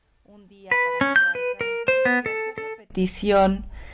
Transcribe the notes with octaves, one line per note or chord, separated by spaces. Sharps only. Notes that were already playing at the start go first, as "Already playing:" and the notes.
B4
C#4
G6
B4
A#4
C5
B3
A4
A4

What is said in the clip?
un día para cada arcángel y hacer la petición